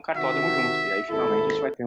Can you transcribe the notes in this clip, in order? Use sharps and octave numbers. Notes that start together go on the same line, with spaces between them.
C3 D#3 F#4 E5
G#1 D#2 E4 A4